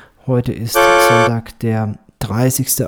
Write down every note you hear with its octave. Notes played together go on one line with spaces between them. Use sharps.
F4 A4 C#5 D6 F#6 G6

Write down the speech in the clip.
Heute ist Sonntag, der 30.